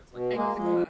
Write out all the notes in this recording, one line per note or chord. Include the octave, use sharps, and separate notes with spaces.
B2
G#3 A#3
F2 G#3